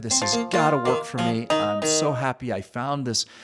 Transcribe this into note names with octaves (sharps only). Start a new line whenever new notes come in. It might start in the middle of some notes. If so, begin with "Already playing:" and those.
C4
F3
A#3
A#3 F4
D#3 A#3
C#3 F3
D#3 D#4
D#3 D#4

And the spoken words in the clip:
This has got to work for me. I'm so happy I found this